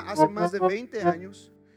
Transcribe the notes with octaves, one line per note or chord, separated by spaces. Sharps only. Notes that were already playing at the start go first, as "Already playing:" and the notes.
D#3 D#4
F3 F4
F#3 F#4
F3 F4